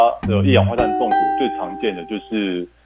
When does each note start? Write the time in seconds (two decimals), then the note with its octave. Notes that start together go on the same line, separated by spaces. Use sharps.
0.23 G2
0.78 D#4 F#4
1.11 G4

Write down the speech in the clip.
的一氧化碳中毒，最常见的就是，